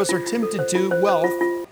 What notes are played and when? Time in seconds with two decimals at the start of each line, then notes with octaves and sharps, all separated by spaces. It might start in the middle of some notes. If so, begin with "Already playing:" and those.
Already playing: C5
0.09 F4
0.27 F4
0.42 A4
0.59 C5
0.75 F4
0.91 C5
1.09 C5
1.24 F4
1.41 F4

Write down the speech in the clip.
us are tempted to, wealth,